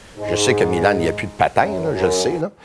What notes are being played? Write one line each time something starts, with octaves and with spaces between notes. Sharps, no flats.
G#2
F#2
F#2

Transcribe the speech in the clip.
Je sais que Milan, il n'y a plus de patin, je le sais.